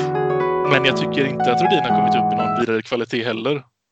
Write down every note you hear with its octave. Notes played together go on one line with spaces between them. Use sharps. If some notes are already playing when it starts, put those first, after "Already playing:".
Already playing: E2 D3 F#4
G#4
C#5
B4
D5
A2 E3
F#5
G#5
G#2 E3 F#5
E5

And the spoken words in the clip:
Men jag tycker inte att Rudin har kommit upp i någon vidare kvalitet heller.